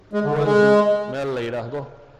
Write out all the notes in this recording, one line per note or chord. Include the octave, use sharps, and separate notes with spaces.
G#3
D3
D3
G#3